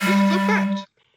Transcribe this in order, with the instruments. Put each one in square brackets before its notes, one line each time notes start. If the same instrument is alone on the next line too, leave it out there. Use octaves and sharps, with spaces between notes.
[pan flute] G3